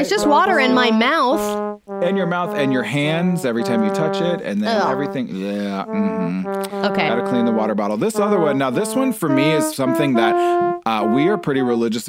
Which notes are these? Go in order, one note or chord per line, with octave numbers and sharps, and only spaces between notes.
G#3
A3
G#3
G3
G#3
F#3
G3
G3
A3
G3
G3
G#3
A3
D#4
E4
F4
F4
F#4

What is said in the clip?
It's just water in my mouth. And your mouth and your hands every time you touch it, and then Ugh. everything. Yeah. Mm. Okay. Got to clean the water bottle. This other one, now this one for me is something that uh, we are pretty religious